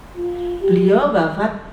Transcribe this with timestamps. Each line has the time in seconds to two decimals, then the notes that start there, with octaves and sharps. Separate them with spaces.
0.17 F4
0.62 G4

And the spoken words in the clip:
Beliau wafat